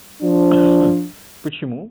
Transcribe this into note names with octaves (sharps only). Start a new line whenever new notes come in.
F3 D4